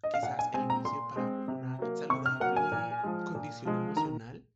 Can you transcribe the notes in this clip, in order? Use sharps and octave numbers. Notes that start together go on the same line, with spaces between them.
D#5
F5
A#2 F#5
G#5
G#3 C4 G#5
A#5
A#2 C6
G#3 C4
C3
F#3 A#3
C3 C#6
F6
F#3 A#3 F#5
G#5
A#2
F3 G#3
A#2
F3 G#3
D#3 A#5